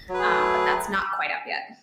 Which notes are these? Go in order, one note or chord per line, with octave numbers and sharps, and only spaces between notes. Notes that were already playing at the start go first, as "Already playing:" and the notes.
F#3 A3 G#4 B4